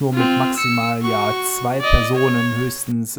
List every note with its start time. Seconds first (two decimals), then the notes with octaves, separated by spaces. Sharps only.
0.13 C4 F4
0.56 E6 C#7
1.02 F#4 C#6
1.81 D5 D#5
2.15 C#5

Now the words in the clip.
nur mit maximal ja zwei Personen höchstens